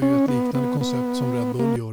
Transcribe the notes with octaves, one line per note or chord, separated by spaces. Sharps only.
C#4
B3
B3
B3
A#3